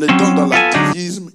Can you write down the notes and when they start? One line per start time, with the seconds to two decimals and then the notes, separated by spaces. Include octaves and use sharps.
0.09 F#3 C4 C#4
0.52 B3 F4 A4 G#5
0.74 D3 F#3 G#3 D4 D#4